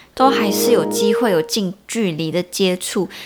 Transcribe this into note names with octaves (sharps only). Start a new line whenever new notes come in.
A#2 G#3 D#4 A#4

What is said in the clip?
都还是有机会有近距离的接触。